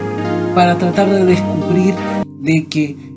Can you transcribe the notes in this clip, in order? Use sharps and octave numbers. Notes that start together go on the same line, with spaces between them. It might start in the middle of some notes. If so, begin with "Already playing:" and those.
Already playing: G#2 F3 A#3 G#4
D#4
F4
G#2 F3 A#3
D#4
G2 G3 A#3 D#4
G4
G2 G3 A#3 D#4